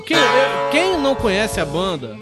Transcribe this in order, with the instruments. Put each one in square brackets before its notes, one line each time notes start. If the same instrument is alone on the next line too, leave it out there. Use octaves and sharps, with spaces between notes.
[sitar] C#3 A3 A#3